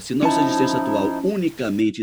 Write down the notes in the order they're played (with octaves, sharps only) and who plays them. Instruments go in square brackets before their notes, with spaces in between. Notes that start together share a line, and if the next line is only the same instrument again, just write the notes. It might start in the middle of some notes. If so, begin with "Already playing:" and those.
[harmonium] F3 D#4 E4 [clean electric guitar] C#4 A5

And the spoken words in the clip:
se nossa existência atual unicamente